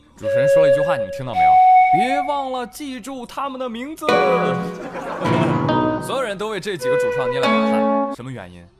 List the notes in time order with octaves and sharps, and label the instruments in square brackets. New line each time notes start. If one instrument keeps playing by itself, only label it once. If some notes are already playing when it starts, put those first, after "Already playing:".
[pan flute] C#5
F#5
[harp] F3 [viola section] G#3 [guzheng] F#4 [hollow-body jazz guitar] B4 D5
[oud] D#2 G#2 B2 [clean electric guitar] D3 E4 B5 [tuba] F3
[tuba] B1 [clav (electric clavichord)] D#4
[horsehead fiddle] B4
[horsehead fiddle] A3 [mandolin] C#4